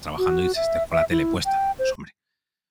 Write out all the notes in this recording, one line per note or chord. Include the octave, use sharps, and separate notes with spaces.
F#4
E5
E5
E4
G5
C5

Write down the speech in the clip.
trabajando y estés con la tele puesta. Pues hombre,